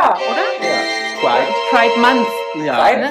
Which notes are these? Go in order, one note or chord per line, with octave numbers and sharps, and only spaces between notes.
F#4 G4 C5 D5 D#5
A3 E4 G4 G5 A#6 C7
A#4 C#5 E5 C6 E6